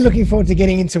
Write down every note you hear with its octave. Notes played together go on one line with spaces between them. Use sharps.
D1 G#1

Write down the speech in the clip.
looking forward to getting into